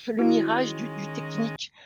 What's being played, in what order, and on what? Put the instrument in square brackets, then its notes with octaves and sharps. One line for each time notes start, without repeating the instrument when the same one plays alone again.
[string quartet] D#3 G#3 C#4 [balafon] E4 F#4